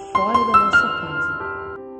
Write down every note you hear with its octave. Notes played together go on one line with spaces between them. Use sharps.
C6
C6
E6
F6